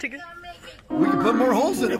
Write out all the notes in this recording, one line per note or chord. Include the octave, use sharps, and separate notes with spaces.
C4 D#4
C#4 F4
C#4 F4
C4 D#4
A#3 C#4
F#3 A#3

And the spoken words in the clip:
To... We can put more holes in it.